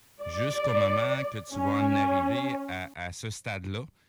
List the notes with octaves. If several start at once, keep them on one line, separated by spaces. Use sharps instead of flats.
D5
C#4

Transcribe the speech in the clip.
jusqu'au moment que tu vas en arriver à, ce stade-là.